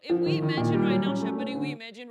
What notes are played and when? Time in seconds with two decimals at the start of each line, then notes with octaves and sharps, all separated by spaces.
0.10 F3
0.26 D#3
0.42 D#3
0.57 A#2
0.74 G3
0.90 F#3
1.06 C#4
1.22 A3
1.38 C#4
1.54 D3